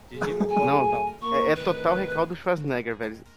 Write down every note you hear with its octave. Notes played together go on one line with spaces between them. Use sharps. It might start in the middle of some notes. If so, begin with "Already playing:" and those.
F#3 A3 G#4
G#5
A#3 C#6
A2 C3 D#3 B4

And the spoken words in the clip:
Didi Mocó Não. total. É, é total recaldo do Schwarzenegger, velho.